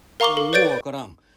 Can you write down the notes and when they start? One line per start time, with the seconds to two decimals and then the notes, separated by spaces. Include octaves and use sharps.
0.20 A#4 F5 A#5 C#6 D6 G7
0.37 A4
0.53 B4 C#5 D5 G6 A6 D7